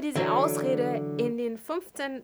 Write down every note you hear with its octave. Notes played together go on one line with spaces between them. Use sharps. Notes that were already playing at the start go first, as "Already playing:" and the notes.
D3 E3 F#3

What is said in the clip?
diese Ausrede in den 15,